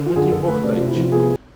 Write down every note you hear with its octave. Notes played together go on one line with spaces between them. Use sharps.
F4
D3 G#4
D3 A4
A3 B4
C3 D5
F4
C3
E4
F3 F4
B3 G#4